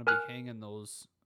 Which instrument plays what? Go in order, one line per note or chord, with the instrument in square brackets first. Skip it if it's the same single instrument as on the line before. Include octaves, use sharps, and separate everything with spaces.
[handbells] A#4 G#5 F6 F#6